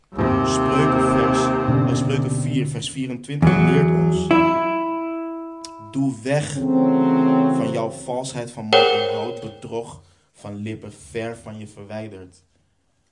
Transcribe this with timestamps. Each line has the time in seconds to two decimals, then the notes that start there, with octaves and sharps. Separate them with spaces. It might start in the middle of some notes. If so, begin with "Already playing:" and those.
0.13 D#2 C3
1.68 B2 D3 C#4
3.42 E2 F#3
4.31 E4
6.57 C#3 E3 F#3 A3 C4
8.73 G#4 A#4 C5 C#5 F#5 G5